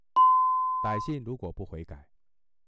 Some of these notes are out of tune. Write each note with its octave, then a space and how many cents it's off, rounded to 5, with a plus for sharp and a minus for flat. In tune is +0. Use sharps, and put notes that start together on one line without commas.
C6 -35